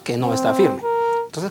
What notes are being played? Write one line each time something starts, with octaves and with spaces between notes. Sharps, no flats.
C4
A#4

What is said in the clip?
que no está firme. Entonces